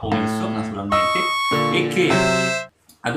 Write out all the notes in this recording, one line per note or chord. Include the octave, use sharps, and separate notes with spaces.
A2
D#5 C#6 E6
A#2 D3
C3 F#3 C5 E5